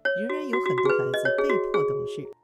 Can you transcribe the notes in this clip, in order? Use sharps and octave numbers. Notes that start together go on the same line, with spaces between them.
C#5
F#4
F#4
F#4
F#4
G#4
B4
D#5
C#5
G#4
F#4
G#4